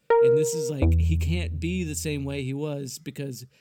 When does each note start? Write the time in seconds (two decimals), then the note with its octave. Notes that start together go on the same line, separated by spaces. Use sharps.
0.10 A#4
0.82 E2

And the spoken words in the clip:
and this is like he can't be the same way he was because